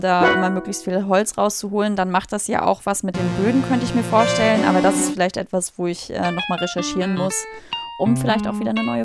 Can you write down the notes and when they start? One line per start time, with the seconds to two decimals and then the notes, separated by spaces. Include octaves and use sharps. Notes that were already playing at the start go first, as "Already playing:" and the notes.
0.21 E4 F#4 B4 F#5
3.14 A#2 F3
4.16 C5 D5
4.54 F#3 C4 D4 F#4
6.25 D5
6.39 G#5
6.58 F5
6.79 D4
7.01 G3
7.17 D3
7.30 A4
7.73 A#5
8.06 C3
8.29 G#3
8.77 C#5